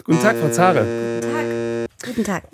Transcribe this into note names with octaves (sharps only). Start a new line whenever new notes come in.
B2
A#2
A#2